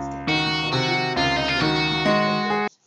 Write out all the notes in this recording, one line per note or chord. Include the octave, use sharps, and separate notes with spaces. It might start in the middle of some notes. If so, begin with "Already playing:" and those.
Already playing: C#2
D#3 F#4
C3 F#4
C#2 F4
D#4
F4
D#3 F#4
G#3
G#4